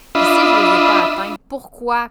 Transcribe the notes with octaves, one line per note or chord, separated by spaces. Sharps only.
D4 F4 D#5 E5 B5